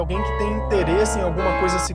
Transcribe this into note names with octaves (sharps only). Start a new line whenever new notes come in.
G#4 A4 C#5 B5
G#3 A3 C#4 E4 A#4 F5
C#4 E4 A4 C5 C#5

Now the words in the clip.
alguém que tem interesse em alguma coisa se